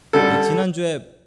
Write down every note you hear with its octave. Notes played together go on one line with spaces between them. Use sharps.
D3 G3 A4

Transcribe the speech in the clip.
어, 지난주에